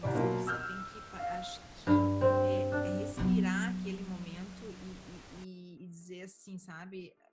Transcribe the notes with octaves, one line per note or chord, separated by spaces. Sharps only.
C2 G3 D5
B2 F#3 A#3 F4
E6 F6 G6
F5
G2
C4
D4
F#3 B3